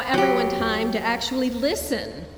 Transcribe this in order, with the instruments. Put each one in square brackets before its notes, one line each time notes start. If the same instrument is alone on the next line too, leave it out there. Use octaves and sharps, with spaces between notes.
[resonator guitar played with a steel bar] F#3 G4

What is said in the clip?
everyone time to actually listen